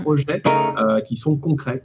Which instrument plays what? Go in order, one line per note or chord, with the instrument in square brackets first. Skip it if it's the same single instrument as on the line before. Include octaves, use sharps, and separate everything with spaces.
[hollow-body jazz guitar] C#3 A3 D#4 A#4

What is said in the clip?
projets euh, qui sont concrets.